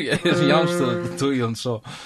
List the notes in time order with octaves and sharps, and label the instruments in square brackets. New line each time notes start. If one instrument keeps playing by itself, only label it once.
[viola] F3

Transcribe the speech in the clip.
Jeg som jamstå tog hun, så,